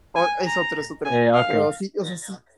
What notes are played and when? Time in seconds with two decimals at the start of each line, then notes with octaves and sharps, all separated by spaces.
0.16 G#5
0.46 A#5
1.05 G#5
1.34 F5